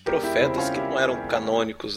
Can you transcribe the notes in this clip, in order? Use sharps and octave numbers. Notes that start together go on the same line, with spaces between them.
E1 G4 A#4
E4 G4
C#3 C4 E4
C#4 F4
E1 E4 G4
E1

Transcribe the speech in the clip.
profetas que não eram canônicos,